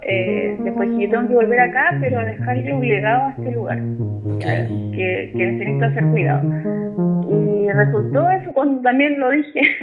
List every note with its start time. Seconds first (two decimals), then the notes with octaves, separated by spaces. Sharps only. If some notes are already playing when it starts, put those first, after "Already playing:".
0.10 A#2
0.27 G#3
0.42 G#3
0.58 A#3
0.75 A#3
1.09 G#3
1.41 G#3
1.58 F3
1.91 C#3
2.06 G#2
2.39 A#2
2.72 C#3
3.37 A#2
3.70 A#2
3.99 A#2
4.03 G#2
4.24 G#2
4.47 A#2
4.69 G#2
5.33 A#2
5.66 C#3
6.00 D#3
6.21 C#3
6.42 D#3
6.64 G#3
6.97 F3
7.30 D#3
7.73 C#3
7.96 A#2
8.11 C#3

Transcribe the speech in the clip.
Eh, después que yo tengo que volver acá, pero a dejarle un legado a este lugar, que, que necesito hacer cuidado. Y resultó eso cuando también lo dije,